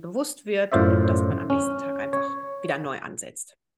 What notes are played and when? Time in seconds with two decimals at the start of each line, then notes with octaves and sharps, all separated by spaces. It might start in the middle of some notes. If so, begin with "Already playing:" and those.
0.72 F#2 A2 F4 C5 D5 E5
1.50 C#4
2.13 C#5